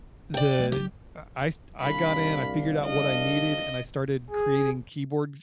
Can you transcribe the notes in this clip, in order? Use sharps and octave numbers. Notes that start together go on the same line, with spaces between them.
D5 G5
F3 A3
C#3 F#3 G4
C2 D4 F5 B5
D#5
G#4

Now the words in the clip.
the I I got in, I figured out what I needed and I started creating keyboard